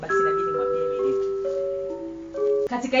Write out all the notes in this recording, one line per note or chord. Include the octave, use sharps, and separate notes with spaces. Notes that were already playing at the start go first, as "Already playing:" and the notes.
G4 E6 G#6
B4
G4
C#5
E4
G#4 C#5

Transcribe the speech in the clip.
basi inabidi nimwambie immediately katika